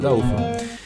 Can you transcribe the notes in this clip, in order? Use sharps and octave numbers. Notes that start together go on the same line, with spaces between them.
G3
B3
B2
G#2
A#3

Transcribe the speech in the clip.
da UFA.